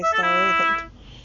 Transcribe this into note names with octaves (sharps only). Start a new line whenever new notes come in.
E5
A4
E4